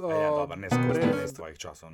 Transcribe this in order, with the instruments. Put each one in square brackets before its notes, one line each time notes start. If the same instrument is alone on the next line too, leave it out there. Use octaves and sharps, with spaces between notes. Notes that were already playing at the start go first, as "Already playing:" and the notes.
[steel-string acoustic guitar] B2 D#3 B3 C5 F#5
G4
A2 D#3 G3 G#3 B3
C#4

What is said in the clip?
Uh, ja, dobro, ne skozi brez... ne svojih časov.